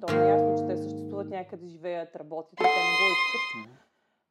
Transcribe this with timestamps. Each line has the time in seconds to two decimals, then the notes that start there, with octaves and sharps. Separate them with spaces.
0.08 G#2 D#3 A#3
2.60 A4 F#5 C6 D#6